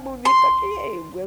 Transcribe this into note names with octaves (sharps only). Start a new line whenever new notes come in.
C6